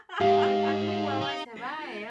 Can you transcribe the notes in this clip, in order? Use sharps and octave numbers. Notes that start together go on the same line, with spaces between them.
G#2 G4 F5
D#4